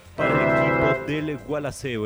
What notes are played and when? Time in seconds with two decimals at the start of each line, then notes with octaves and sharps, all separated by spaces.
0.18 D2 C3 E3 G3 C5 E5
0.81 E5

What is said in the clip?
para el equipo del Gualaceo.